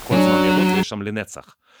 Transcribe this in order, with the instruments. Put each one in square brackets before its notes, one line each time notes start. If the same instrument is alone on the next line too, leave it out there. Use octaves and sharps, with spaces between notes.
[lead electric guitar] F#3 [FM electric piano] C#4 D4